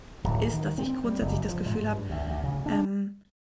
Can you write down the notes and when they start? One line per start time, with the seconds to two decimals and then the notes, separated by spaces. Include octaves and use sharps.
0.24 D1
0.49 D#3
0.78 C4
1.05 G3
1.21 F#1
1.49 F3
1.66 G#2
1.88 G2
2.10 D2
2.27 D2
2.44 C#3
2.66 D4